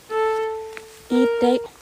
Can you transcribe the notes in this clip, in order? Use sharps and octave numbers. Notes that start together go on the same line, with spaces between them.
A4
A#4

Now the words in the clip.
I dag